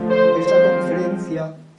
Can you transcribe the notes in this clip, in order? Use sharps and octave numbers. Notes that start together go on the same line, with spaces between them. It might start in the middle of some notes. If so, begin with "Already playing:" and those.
Already playing: D3 F3 A3
C5
F3 G#3 C4 C5